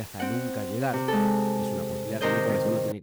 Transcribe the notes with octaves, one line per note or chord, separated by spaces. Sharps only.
C4 F#5
C3
G#3 A4
C3 D#3 A#4 C5 D#5 G6